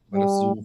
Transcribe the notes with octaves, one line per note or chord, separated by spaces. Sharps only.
G3